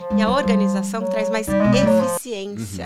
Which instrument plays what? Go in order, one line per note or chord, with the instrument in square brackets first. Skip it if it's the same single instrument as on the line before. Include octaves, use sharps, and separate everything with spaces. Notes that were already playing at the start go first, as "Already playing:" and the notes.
Already playing: [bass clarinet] F3
[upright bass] G#3
F#3
G3
[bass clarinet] F#3
[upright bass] D#3 [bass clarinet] G3
[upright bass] B2 [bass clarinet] G#3
[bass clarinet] G3
[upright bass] A2 [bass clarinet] F#3
[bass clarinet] F3